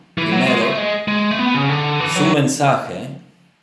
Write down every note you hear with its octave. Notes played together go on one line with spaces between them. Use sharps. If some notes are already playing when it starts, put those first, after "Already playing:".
E3
F#3
G#3
A3
G#3
G#3
A3
B3
C#3
D3
E3
F#3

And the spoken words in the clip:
Primero, su mensaje,